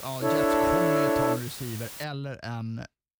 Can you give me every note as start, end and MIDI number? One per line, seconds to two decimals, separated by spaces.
0.22 1.32 62
0.22 1.32 64
0.22 1.32 69
0.22 1.32 73